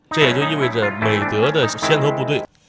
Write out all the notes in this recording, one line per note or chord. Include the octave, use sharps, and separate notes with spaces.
D#4
B2 F#3 A3 C#4 E4
D#4
E4
F4
E3 A3 C4 E4
D4
C#4
D#4
D#3 G#3 C4 E4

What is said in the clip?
这也就意味着美德的先头部队。